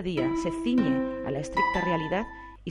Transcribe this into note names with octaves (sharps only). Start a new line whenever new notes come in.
E4
C4
B5
A5